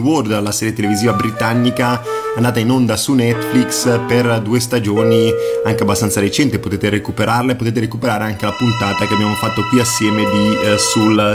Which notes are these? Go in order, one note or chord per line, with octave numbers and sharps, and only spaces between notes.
F#5
D6
D5
D#5
D6
A4
A4
D#4 A4
B3 G4
A#4 C5
B5 E6
A#4 C5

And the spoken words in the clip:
World, la serie televisiva britannica andata in onda su Netflix per due stagioni anche abbastanza recenti, potete recuperarla e potete recuperare anche la puntata che abbiamo fatto qui assieme di, uh, sul